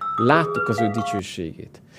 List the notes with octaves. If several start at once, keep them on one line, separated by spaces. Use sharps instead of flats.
E6
D#6
G#4
B4
F5
C#6